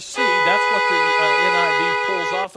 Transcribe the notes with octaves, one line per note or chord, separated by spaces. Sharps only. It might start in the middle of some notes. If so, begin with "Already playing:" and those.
G#4 B4